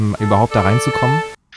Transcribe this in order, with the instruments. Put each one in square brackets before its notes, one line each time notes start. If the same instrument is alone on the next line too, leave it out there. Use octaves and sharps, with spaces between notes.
[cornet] A4
[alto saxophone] A4 [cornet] D5
[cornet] A5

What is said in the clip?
überhaupt da reinzukommen?